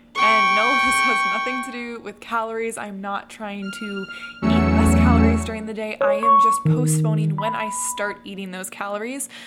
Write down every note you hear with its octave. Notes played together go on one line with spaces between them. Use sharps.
G5 C#6
F6
E2 F#3 A3 C#4 E6 C#7
C#5
C#6
D#3
B5